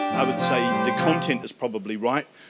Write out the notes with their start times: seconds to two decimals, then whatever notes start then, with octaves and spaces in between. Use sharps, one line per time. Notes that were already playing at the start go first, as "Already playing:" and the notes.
Already playing: D4 G4
0.09 A2 F3
0.38 C3 F3 G4 C5
0.67 A2 G3
0.96 C3 F3